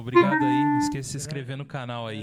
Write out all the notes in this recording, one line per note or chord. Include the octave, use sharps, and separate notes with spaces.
F4
G3
D#4
D4